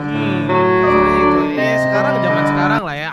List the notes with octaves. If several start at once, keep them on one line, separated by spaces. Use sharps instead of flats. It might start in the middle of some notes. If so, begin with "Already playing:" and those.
Already playing: D3
A2
F#3
D#5
D2 D5
D3
C3 D#5
G3
D3